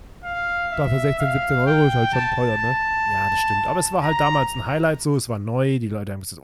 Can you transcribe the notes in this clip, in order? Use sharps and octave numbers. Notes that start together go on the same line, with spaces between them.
F5
E5
F5
G5
A5
A#5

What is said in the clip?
Dafür 16, 17 Euro ist halt schon teuer, ne? Ja, das stimmt. Aber es war halt damals ein Highlight so, es war neu, die Leute haben gesagt,